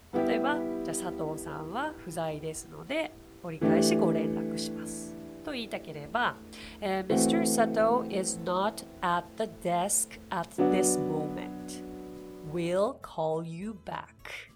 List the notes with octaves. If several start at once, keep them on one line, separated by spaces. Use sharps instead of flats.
G3 B3 E4 G4
E3 A3 D4 G4
E3 A3 C4 F#4
F#3 B3 D4 F#4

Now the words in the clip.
例えば、じゃあ佐藤さんは不在ですので、折り返しご連絡します。と言いたければ、uh, Mr. Sato is not at the desk at this moment. We'll call you back.